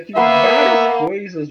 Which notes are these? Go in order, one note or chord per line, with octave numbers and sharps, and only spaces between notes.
A#3 B3 B4 E5 F#5 C6